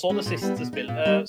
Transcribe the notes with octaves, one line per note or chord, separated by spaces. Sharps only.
G#3 C#4 E4
A#2
G3 B3 E4
B2
G#3 D#4
A#2
G3 A#3 D#4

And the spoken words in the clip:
så det siste spillet